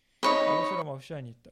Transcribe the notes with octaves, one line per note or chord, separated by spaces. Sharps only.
D#4 C#5 B5